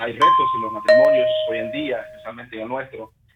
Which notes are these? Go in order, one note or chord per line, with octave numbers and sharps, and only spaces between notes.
C6
D#5